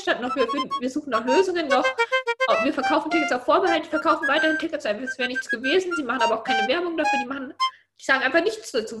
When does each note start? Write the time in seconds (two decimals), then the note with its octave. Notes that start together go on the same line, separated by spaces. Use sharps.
0.29 E6
0.39 C6
0.48 C#6
0.57 C6
0.71 C#6
1.13 C#6
1.27 A#5
1.69 C#5
1.83 C5
1.98 A#4
2.11 C5
2.26 A#4
2.40 C5
2.49 C#5
2.54 E5
2.82 G5
3.10 F5
3.66 G5
3.95 F6
4.09 F6
4.23 G#6
4.37 G6
5.07 G6
5.21 G6
5.35 G6
5.49 G#6
5.64 G6
5.91 F6
6.19 A#5
6.48 G5
7.04 G#5
7.60 C6